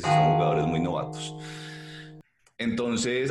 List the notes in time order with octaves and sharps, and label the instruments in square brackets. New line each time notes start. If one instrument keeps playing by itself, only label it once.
[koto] D#3 F3 F#4 G#4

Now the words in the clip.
si son jugadores muy novatos. Entonces,